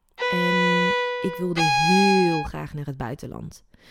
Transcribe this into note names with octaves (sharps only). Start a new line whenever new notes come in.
B4
G#5